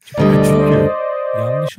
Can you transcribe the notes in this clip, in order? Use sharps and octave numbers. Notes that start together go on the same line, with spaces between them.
D5
D2 D3 G3 D#5
D5
D#5
C5
D5